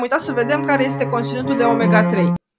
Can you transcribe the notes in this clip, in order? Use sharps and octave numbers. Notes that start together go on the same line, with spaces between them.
C#3
C#3
F3